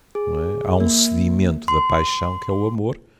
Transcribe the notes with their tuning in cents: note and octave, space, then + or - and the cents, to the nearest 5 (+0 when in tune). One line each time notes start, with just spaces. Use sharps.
G#4 -5
A#3 -5
C6 -25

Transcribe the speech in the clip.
é? há um sedimento da paixão que é o amor,